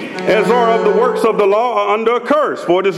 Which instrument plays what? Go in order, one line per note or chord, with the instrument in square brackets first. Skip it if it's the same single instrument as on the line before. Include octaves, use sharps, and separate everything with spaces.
[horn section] F#3 [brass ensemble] G#4 A4 C#5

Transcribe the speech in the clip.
as are of the works of the law are under a curse, for it is